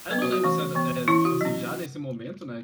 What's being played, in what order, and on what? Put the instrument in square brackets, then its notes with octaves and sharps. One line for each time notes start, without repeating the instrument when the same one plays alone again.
[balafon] F#3 B3 B4
F#4
F#4
E3 A3 C#4
E3 B3
E3 C#4 E4
F#4
F#3 C#4